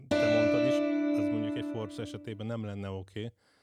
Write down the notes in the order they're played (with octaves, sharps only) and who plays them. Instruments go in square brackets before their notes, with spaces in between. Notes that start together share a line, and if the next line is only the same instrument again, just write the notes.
[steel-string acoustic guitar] D4 E4